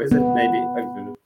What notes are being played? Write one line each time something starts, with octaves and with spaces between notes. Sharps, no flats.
B3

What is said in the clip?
Is it maybe? I don't know.